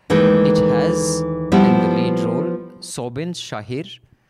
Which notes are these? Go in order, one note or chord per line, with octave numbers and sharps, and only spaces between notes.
D#2 E3 G#3 A3 D#4
F3 G3 B3 E4